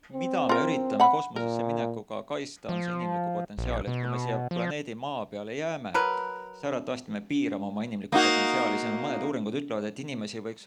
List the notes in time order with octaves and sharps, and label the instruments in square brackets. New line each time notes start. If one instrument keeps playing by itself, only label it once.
[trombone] C4
[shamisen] F4 A#4
F#5 B5
[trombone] A#2 [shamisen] A#4
[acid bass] F3
A#1
B2
F3
[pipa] F#3 A#4 B4
[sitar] A#3 D#4 F#4